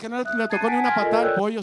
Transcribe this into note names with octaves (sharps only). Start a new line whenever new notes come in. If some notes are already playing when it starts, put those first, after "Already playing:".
E5 D#6 F#6
A5 G#6 A6 C7 C#7 D#7
F#5 G#5 A5 B6 D7
G#5 C6 F6 G#6 A#6 B6
F4 A4 A#4 D#5
C#5 D5 G5 E6 F#6 G6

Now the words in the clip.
que no le, tocó ni una patada al pollo,